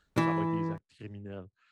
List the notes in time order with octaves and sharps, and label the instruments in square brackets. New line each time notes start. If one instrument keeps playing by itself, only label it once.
[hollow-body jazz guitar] E3